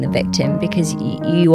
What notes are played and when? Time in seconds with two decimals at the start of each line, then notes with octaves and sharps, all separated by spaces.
0.05 F#2
0.43 G#3
0.82 D#3
1.21 D#4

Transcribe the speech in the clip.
the victim because y- you